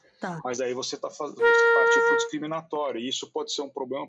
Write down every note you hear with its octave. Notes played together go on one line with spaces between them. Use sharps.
A#4